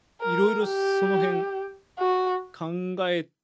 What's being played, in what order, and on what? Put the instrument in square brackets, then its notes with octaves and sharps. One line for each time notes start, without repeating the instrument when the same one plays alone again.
[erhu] A#4
G4
F#4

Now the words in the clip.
いろいろその辺考え